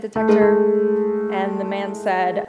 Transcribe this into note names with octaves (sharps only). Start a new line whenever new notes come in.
A3
G#3
A3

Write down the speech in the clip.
detector, and the man said,